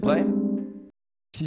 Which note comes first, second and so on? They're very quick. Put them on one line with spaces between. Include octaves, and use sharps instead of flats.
G#3 D4 C4 G3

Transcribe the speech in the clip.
prêt? Si